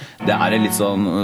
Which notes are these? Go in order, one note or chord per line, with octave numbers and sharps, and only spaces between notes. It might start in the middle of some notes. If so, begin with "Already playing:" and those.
A2 F#3